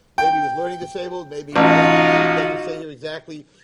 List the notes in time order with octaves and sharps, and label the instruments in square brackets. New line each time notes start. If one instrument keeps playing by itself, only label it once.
[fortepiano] G5
[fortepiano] A1 [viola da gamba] D#4 F4 F#4